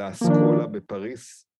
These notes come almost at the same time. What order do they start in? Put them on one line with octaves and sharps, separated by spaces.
A#3 F3 D#3 D4